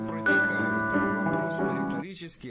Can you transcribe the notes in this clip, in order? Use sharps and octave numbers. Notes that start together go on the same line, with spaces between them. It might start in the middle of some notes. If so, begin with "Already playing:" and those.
Already playing: A2
G3 D4 G4 F#6
A2
G3 D4 G4
E3
G3 C#4 F#4